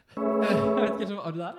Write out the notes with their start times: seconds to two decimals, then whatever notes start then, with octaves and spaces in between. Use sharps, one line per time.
0.17 A3 C#4 G#4 B4 C#5 E5